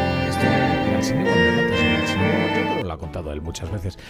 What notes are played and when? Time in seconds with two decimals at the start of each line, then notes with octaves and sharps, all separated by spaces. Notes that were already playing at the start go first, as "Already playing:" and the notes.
Already playing: F2 C3 G3 D4 G4
0.35 C3 D#3 A3 D4
0.81 A2 G3 C4
1.26 D3 F3 A#3 A#4
1.73 G2 D#3 A#3 D4 C5
2.18 G2 D#3 A3 D4 A4